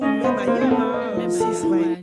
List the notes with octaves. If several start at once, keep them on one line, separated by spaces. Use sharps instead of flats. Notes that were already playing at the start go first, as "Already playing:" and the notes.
C#4 D#5
B3 C5
A#3 C5
C4
B3 A4
D#5
F4
A4
E4